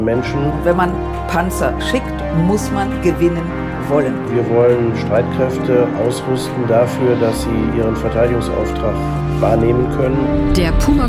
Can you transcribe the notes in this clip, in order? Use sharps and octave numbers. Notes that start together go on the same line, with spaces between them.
G#2 D#3 F4
F4
D#4
D4
C4
F2 C3 D#3
A#3
A#3
C4
D4
C4
G2 D3 C4
A#3
C4
F4
F4
G2 D#3 D4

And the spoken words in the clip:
Menschen. Und wenn man Panzer schickt, muss man gewinnen wollen. Wir wollen Streitkräfte ausrüsten dafür, dass sie ihren Verteidigungsauftrag wahrnehmen können. Der Puma